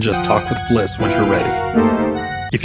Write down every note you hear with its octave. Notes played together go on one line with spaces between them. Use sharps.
F3 F#5 G5 D#6
F#5 G#6
A#2 E4 B4 F5 G5
F#4 A#4 F5 F#5
A3 A#3 D#4 G4 A4 C5
F#5 A#6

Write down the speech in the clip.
just talk with Bliss once you're ready. If